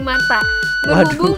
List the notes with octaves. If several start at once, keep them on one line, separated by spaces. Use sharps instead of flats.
F#6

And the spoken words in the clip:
mata. Berhubung